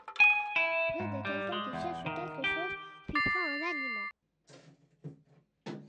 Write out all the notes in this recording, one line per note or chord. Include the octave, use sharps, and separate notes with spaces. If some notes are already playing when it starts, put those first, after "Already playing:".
G#5
E4
G#2
G3
G#3
E2
D#3
G4
D6 A6 C7